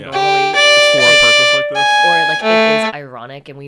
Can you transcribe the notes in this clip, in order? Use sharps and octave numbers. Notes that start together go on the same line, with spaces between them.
G4
D5
D5
G#5
A3